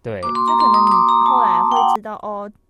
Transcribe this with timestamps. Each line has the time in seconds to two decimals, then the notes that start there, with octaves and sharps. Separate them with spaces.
0.23 A#3 F#4 D6
0.35 C6
0.48 A#5
0.60 C6
0.74 D#6
0.87 D#6
0.91 D6
1.09 A#5
1.26 A5
1.72 G5
1.76 F#5